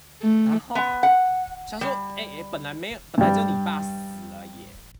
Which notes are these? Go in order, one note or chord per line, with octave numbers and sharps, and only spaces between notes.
A3
B3
F#5
G3
G2 G3